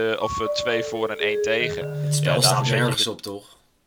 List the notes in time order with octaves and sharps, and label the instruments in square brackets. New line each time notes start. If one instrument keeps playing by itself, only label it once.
[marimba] C#6
D5
A4
G#4
D#3
D3
C3
A5
A4